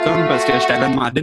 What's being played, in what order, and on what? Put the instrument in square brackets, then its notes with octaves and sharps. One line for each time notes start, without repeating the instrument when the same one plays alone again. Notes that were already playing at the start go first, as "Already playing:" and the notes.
Already playing: [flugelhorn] A3 [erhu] F4
[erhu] F#4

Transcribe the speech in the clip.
tunes parce que je t'avais demandé